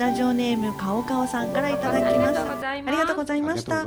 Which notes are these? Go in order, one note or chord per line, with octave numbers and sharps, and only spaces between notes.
B2 G3 C#4 G5
D2 C#3 G3 A5
B5
C#6
A2 E3 B3 D4 B5
A5
G5
A5
C#3 F#3 B3 D5
C#5
D5
D5
C#2 B2 G3 B3 E5
E5
D5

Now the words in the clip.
ラジオネームかおかおさんからいただきました。ありがとうございました。